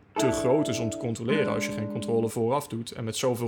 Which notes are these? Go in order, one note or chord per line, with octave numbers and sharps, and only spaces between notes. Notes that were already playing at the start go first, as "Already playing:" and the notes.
D4 E4 A4
G#3 D4